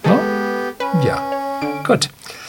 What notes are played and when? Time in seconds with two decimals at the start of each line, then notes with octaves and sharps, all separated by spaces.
0.04 G#3 B3 G4 A4 B4
0.80 C#4 B4
1.32 C#5
1.62 D3 D7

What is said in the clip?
Ne? Ja, gut.